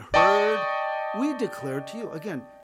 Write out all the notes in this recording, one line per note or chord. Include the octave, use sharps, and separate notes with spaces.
D5 D#5 G5 A5 C#6 D#6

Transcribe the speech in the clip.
heard, we declare to you. Again,